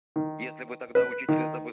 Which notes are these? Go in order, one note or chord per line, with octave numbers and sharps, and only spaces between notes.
D#3
B4
D#3